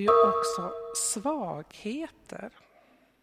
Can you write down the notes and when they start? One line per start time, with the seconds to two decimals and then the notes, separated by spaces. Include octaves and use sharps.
0.08 A#4 E5 C#6 D#6 E6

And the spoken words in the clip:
ju också svagheter